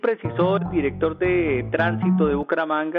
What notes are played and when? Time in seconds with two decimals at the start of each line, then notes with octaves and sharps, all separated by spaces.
0.25 A#2
0.41 F3
0.65 F#1
1.24 E1
1.47 A1
1.79 A2
2.02 F#3
2.24 C2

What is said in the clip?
precisó el director de tránsito de Bucaramanga,